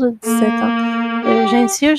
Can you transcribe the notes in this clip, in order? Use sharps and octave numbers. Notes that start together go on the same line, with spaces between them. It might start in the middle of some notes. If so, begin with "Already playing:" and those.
A#3
G4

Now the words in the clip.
de 17 ans. Eugène Sears,